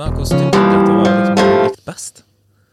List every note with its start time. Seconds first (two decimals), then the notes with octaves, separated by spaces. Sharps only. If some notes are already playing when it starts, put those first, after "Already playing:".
0.06 E1
0.31 C#3 F3 C#4
0.53 D#2 E3 F3 G3
1.05 F3
1.37 G2 F3 A3